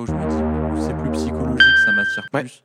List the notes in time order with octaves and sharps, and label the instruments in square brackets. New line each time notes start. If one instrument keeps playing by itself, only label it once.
[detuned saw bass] D#2
[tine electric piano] G6